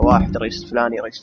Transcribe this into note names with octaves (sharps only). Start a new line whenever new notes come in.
D4
F#3
F4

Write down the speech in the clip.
واحد رئيس فلاني رئيس